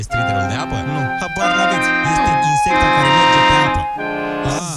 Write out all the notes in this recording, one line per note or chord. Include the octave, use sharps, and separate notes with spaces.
C3 F3 C4 F5
G5
G5
F3 C4 D#4 F5
G5
G#5
F3 C4 D#4
A#5
G#5
D3 F3 G#3 D4 G5